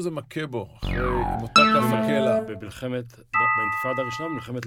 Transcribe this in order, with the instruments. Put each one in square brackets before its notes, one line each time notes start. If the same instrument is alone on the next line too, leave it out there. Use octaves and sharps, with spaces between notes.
[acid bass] F#1
[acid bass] A3 [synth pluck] E6
[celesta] A5 D#6 E6 B6 E7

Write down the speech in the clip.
זה מכה בו, אחרי, עם אותה כף הקלע. במלחמת, באינתיפאדה הראשונה, במלחמת